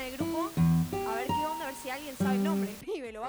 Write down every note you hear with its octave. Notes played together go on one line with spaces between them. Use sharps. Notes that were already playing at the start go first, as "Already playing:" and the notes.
E4
E2
G4
A#5
G3